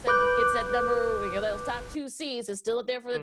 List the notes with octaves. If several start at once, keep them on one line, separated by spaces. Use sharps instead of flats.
B4 D6 F#6 G6